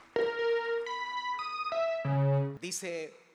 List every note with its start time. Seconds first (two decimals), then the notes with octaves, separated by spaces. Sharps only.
0.16 A#4
0.39 A#4
0.86 B5
1.17 B5
1.39 D#6
1.72 E5
2.05 C#3